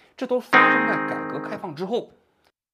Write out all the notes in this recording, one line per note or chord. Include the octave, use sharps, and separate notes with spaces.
D#3 G#3 C4 D#4